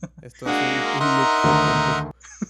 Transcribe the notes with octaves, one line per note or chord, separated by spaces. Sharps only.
G#3 A#3 D4 F#4 F#5
A#4 C6
D#4 A#4 E5 F#5 A#5 C6
D2 D3 D#3